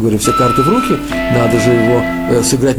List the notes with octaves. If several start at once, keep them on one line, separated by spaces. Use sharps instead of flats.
D4 D#5 E6
C4 F4 E5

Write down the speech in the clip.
говорили, все карты в руки, надо же его э, сыграть